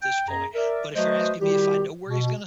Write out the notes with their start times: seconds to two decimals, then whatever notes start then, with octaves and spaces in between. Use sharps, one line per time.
0.02 G5
0.28 F#2 G#4 A#5
0.55 A#4 D5 E5
0.95 F#3 A3 F#4 B4 C5 D#5
1.40 D#3 G3 E4 F#4 G4
2.08 B2